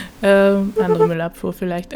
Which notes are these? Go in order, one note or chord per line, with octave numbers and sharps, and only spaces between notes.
A4
A4
A4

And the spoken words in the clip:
äh, andere Müllabfuhr vielleicht.